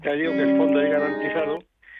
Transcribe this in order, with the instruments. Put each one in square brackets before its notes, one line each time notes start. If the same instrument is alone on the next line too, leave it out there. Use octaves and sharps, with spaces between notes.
[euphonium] G3 [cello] C#4
[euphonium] G#3 [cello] D#4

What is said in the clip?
Ya digo que el fondo es garantizado.